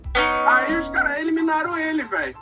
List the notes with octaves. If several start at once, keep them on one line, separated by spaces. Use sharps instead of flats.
B3 C#4 D#4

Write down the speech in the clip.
Aí os caras eliminaram ele, velho.